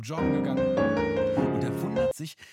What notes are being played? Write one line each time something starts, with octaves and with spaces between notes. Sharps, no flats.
F2 D3 G3 C4 A#4
C5
G2 E3 A3 C#4 C#5
A#4
C5
F#2 C#3 F3 G#3
C5